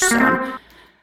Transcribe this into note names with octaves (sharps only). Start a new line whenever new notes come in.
F#4
A#3
C4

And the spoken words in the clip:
se on...